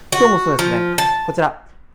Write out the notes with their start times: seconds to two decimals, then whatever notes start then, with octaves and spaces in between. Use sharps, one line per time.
0.12 F#4
0.59 F3
0.98 A5